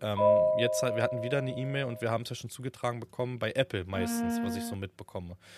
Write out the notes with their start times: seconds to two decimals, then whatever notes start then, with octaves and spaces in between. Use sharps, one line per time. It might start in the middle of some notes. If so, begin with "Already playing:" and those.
0.17 C5 D#5 B5
3.93 A#3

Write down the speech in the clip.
Ähm, jetzt wir hatten wieder eine E-Mail und wir haben es ja schon zugetragen bekommen bei Apple meistens, was ich so mitbekomme.